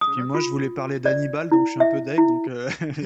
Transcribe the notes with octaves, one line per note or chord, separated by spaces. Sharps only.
D#6
F4
D5
E4
E5
E4